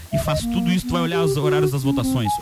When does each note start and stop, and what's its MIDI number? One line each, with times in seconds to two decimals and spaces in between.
0.12 0.20 76
0.26 0.40 75
0.41 0.73 58
0.83 1.06 59
1.11 1.33 67
1.42 1.67 66
1.83 2.02 61
2.02 2.18 60
2.25 2.35 80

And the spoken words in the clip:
e faz tudo isso, tu vai olhar os horários das votações,